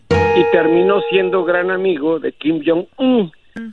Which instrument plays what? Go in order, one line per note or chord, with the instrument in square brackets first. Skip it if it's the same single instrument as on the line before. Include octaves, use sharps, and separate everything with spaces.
[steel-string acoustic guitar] A#4 G#5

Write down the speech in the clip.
y terminó siendo gran amigo de Kim Jong-un, mm.